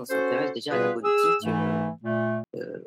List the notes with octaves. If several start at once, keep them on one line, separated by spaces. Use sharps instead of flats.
C#4 F#4 A4 C5
B2 G3 B3 F4 G#4 B4
G#4 E6
G#2 E3 A3
A#2 A3